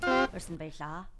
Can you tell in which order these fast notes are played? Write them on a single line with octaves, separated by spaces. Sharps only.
F4 C4 G4